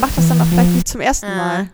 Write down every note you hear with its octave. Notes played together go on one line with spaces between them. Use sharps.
E3
F3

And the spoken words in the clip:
macht das dann auch vielleicht nicht zum ersten äh, Mal.